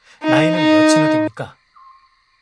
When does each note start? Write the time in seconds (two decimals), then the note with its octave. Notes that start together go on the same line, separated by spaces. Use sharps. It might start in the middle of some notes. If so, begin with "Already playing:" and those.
0.23 D#4
0.55 D#4